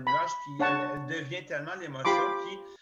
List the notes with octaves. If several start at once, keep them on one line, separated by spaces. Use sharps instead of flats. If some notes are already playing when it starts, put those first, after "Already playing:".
B5
D4 C#5 F#5 A5 C#6
F4 G4 B5 C6 D6